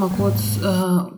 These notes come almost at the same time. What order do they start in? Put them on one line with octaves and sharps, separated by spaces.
F#3 A#3 G#2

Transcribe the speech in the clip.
mal kurz äh,